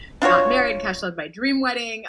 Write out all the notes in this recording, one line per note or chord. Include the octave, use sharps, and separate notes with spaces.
D4 F4 F#4 C#5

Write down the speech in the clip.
got married, cash flowed my dream wedding.